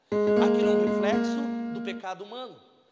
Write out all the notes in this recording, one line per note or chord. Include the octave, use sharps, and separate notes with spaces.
G#3
G#3
A#3
G#3
G#3
A#3